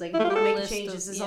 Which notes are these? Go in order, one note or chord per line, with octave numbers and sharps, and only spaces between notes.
E4
A3
F4
G4
A4